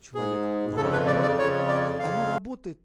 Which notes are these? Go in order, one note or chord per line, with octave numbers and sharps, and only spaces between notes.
G#2 G#4
F2 C#3 A4
B4
D5
D5
F2 C#3 C#5
D5
F2 C#3 F5